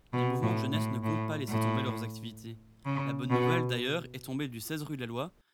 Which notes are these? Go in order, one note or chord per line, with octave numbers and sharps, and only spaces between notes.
B2
A2
A2
A2
A2
C#3
B2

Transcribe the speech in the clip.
les mouvements de jeunesse ne comptent pas laisser tomber leurs activités. La bonne nouvelle d'ailleurs est tombée du 16 rue de la Loi.